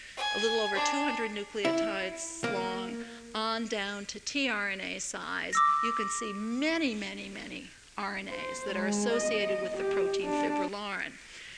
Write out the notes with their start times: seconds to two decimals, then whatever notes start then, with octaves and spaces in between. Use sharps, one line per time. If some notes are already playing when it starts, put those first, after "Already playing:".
0.16 G#5
0.74 D4
1.65 E4
2.44 A#3
5.53 D6 E6 A#6
8.30 C5
8.72 G#3
9.13 D#5
9.77 G4
10.23 D4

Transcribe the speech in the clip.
a little over 200 nucleotides long, on down to tRNA size, you can see many, many, many RNAs that are associated with the protein fibrillarin.